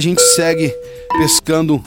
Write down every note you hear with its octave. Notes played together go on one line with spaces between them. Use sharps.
B4
E4 B5